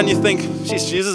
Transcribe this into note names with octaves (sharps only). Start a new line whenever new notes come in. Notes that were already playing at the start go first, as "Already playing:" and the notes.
Already playing: A2 D#3 F#3 C4 E4
A2
A3